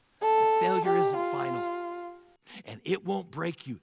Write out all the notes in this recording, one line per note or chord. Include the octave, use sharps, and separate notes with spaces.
A4
G4
F4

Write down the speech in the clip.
But failure isn't final. And it won't break you.